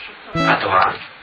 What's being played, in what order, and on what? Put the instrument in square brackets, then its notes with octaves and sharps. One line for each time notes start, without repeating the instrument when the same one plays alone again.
[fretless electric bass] E3 C#4 [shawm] E5